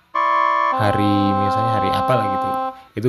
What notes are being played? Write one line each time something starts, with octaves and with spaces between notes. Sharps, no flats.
E4 D5 C6 C#6
C4